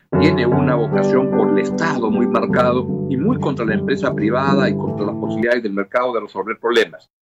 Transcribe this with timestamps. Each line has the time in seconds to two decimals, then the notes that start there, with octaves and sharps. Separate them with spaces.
0.12 F#2 D3 F#3 C#4 F#4
0.51 F#2 D3 F#3 C#4 F#4
0.92 G3 B3 D4 G4 D5
1.30 G3 B3 D4 G4 D5
1.70 G3 B3 D4 G4
2.10 G3 B3 D4 G4
2.49 G2 D3 F#3 A3
2.88 G2 D3 F#3 A3
3.27 F#2 D3 G3
3.68 F#2 D3 G3
4.06 G2 D3 G3 C#4 E4
4.46 G2 D3 G3 C#4 E4
4.85 A2 E3 A3
5.25 A2 E3